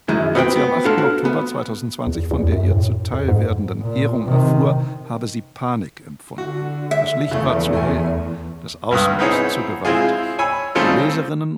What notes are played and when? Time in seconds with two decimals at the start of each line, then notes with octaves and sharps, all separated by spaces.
0.08 F#2 D#3 G#3 E4
0.35 B3 C4 F#4 G5
0.56 B3
0.85 D4 F4 A4 A#4 C#5
0.98 F#4
1.25 B3
2.07 E2
2.31 E2
2.52 F#2
2.71 A2
3.14 F2
3.28 G#2
3.82 A#2
4.24 C3 D#3
6.38 D3 F#4
6.91 E5
7.31 E2 C#3 A3
7.73 A3 G#5
8.91 C#2 G2 B4 D#6
9.19 B3 C4 D#4 E4 G#4 C#5
9.85 G#3 C4 E4 F4 G#4
10.39 C#5 G#5 B5 E6
10.75 D#3 G3 A3 C4 C#4 F4
10.98 C4